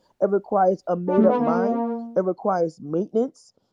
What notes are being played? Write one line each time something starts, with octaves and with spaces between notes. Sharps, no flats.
D4
A3
B3
A#3